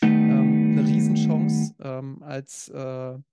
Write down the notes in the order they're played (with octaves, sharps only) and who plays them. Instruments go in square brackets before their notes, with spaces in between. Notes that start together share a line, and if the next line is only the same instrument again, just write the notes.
[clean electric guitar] D#3 G3 A3 B3 D#4